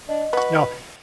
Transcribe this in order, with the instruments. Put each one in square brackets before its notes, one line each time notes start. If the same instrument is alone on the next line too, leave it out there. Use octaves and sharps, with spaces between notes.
[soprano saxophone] D4 [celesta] D#5
[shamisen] B3 F#4 [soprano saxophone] B4